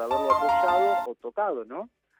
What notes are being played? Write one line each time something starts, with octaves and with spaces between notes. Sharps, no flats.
D#5 A5
C6
F5
A#5
F5 A5